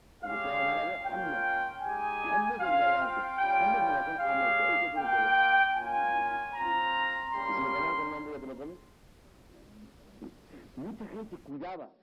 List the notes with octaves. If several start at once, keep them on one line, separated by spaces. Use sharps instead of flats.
G#3 C#4 G4 F5
A#3 C#4 F4 G5
G#3 D#4 G4 G#5
C4 F4 F5
G5
G3 C#4 F4 G5
G5
G#3 C#4 G4 F5
A#3 F4 G5
A#3 C#4 F4 G#5
C4 F4 A#5
G3 A#3 C#4 G4 C6